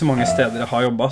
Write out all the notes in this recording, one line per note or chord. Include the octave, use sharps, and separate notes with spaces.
F2 F5
E5